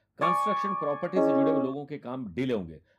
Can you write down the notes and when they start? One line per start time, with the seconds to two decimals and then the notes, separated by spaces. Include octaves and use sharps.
0.21 D5 G#5 C#6
1.16 C#4 E4 G#4 D#5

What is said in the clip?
कंस्ट्रक्शन प्रॉपर्टी से जुड़े हुए लोगों के काम डिले होंगे।